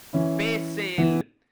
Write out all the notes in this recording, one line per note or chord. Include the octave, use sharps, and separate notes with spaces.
E3 C#4 E4
E3 B3 E4